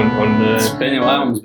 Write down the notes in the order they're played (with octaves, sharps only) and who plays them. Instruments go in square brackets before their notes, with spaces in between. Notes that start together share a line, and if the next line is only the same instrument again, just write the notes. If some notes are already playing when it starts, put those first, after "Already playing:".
Already playing: [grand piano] C#2 B2 G#3 [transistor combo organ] B3
[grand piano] F#2 D3 A3
D3 A3 C#4
[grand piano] D3 G#3 B3 [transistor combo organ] C#4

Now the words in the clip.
Un, un, Es pieņemu lēmumus